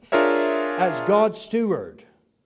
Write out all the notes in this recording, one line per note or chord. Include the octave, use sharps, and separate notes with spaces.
D4 F4 G#4 A#4 C#5 E5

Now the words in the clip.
as God's steward,